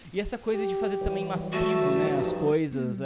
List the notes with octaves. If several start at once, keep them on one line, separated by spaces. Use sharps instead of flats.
G4
E3 F#3 G3
A3 F#4
A2
G2 F3 D#4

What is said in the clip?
E essa coisa de fazer também massivo, né? As coisas, hum.